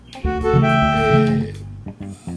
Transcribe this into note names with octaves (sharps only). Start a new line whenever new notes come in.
D2 F#4
F#4 A4
C#3 E3 A3
E5 G5
D2
C#3 E3 A3